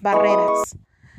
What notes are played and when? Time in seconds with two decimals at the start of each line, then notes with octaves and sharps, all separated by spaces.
0.12 G#3 B3 E4 C#6
0.30 D#6
0.48 C#6